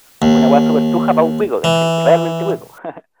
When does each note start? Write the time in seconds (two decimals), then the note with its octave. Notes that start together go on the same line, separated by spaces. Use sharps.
0.22 D#2
1.64 E3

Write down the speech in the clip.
una wea súper tuja para un cuico, ¿cachai? Realmente cuico.